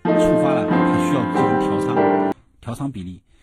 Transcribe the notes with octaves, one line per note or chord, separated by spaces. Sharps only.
F3 A3 D#4
G2 F3 C4
D#3 G3 C4 G4
A2 G3 D4 G4 A#4